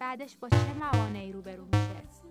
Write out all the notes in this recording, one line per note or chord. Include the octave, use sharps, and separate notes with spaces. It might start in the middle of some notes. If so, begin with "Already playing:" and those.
G2 A#2
G#2
G#2